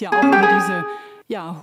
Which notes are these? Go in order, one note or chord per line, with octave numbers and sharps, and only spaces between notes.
G#4
C#4
G4
G#4